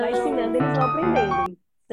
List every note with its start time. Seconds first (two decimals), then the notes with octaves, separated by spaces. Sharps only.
0.13 F#4
0.32 E4
0.60 D3
0.81 D#6
1.02 D#2
1.16 G5
1.31 C#6